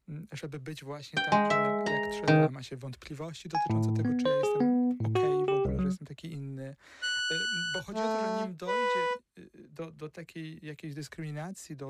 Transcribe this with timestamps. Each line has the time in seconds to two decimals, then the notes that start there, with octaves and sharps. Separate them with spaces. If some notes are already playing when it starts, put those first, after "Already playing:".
1.17 G5
1.32 G#3
1.50 E5
1.86 A#5
2.28 D#3
3.55 G#5
3.70 A2
4.05 B3
4.25 C5
4.43 G#4
4.60 B3
5.00 A2
5.15 F#4
5.48 G4
5.65 C2
5.79 F#3
7.02 F#6
7.94 A3
8.67 B4